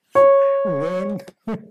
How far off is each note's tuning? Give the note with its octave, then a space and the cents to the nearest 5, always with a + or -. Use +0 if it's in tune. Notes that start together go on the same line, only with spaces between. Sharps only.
C#5 -10